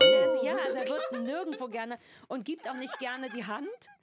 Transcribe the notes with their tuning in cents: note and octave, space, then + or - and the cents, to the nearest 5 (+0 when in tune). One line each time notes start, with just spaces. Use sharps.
C5 -5